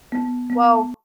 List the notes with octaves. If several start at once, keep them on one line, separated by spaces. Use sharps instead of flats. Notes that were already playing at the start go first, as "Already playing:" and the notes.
B3
B3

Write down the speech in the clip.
Wauw.